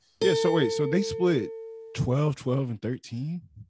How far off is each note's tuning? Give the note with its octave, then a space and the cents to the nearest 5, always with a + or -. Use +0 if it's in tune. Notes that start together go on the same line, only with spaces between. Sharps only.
A4 +40